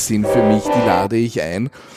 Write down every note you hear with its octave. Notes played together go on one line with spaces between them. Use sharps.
E3 D#4 G4 C5 C#5
E3 C4 D4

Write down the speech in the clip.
sind, für mich, die lade ich ein.